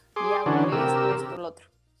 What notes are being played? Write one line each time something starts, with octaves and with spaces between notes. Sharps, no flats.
G#4 C6 D6
D3 E3 C#4 D4 F#4
C3 G4 A#4 E6